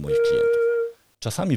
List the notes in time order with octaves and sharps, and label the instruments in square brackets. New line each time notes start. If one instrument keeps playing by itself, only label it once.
[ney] A#4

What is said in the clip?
moich klientów. Czasami